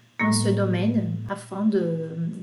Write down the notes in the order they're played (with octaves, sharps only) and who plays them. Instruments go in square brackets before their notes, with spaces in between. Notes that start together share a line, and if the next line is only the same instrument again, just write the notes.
[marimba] A2 G3 A#3